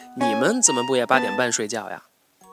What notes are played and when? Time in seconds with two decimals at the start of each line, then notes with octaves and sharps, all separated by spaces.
0.21 C#4 G#5
0.67 A#5
1.14 B3 A5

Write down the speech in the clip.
：“你们怎么不也八点半睡觉呀？”